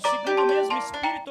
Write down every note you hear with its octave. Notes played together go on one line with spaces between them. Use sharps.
D5 A#5 D6
G4
A5 C6
D5
A#3 A5 C6
D4
G5 A#5